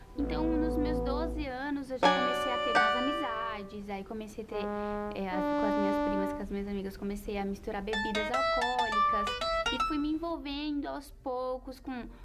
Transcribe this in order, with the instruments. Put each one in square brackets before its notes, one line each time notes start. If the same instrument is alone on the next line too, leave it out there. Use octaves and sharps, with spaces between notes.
[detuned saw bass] A1 [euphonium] B3
[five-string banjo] F#3 D4 G#5 [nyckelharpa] D5
[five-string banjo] G4 F#5
[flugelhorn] G#3
D4
[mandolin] A5
D#4
E5
A5
A5
D5
B4
E5
A#4
E6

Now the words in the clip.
Então, nos meus 12 anos, eu já comecei a ter mais amizades, aí comecei a ter, é, as- com as minhas primas, com as minhas amigas, comecei a misturar bebidas alcoólicas e fui me envolvendo aos poucos com,